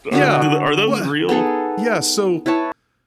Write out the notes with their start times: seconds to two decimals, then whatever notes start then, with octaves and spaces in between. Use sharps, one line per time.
0.13 D3 F#4
1.29 B3 D#4 G#4 A4
2.46 E4 B4 C#5 A5